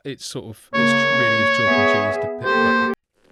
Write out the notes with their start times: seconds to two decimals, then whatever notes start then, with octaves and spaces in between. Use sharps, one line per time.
0.74 C#3 A#3 C#5
1.66 B3 G#4 E5
2.44 A#3 G4 A4 C5